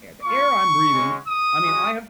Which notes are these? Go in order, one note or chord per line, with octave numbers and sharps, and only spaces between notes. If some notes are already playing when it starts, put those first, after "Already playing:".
A#3 F4 C#6
G#3 C#4 F#4
D#6
G#3 C#4 F#4